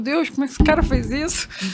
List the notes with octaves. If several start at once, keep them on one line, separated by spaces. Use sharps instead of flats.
D#4
E4
E4
F4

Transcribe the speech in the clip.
Deus, como é que esse cara fez isso?